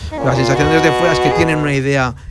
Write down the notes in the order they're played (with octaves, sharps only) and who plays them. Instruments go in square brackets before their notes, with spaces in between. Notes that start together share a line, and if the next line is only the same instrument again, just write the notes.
[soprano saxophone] D#4
[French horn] A#2 [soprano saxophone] C#4
[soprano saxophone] F4
[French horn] B2 [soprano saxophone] F#4
[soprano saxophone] G#4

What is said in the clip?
pero la sensación desde fuera es que tienen una idea